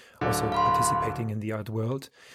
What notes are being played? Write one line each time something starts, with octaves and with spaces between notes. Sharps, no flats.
D1 D3
F5 B5 C6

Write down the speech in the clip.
also participating in the art world.